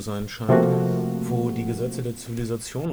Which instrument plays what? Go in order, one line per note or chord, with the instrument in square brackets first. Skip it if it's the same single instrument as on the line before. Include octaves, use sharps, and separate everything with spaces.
[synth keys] C3 F3 A3 A#3 F#4